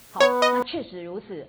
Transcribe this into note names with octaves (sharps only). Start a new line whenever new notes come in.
B3 C#5
D#5